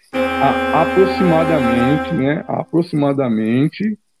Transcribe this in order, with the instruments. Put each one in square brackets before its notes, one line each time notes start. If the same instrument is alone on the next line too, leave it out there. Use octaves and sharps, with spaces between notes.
[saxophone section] E2 C4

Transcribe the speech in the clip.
a, aproximadamente, né, aproximadamente